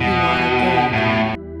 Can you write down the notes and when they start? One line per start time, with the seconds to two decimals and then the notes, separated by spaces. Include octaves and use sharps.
0.01 B2
0.93 A2